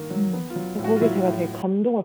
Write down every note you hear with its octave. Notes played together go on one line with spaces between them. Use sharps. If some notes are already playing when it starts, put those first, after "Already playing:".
Already playing: G2 D#3 A#3
F#3
B3
F4
F#3
A2
F#4
F4
F#3 E4
A2